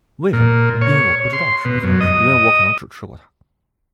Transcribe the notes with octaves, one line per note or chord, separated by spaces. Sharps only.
A#2
C#5
C6
B2
F#2
D#5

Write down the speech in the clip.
为什么？因为我不知道它是不是最好吃，因为我可能只吃过它，